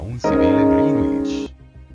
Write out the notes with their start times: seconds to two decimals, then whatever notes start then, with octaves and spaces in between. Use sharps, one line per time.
0.24 D#3 G#3 C#4 A#4 D#5